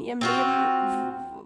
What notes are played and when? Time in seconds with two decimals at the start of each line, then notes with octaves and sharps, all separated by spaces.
0.21 C4 F4 F#4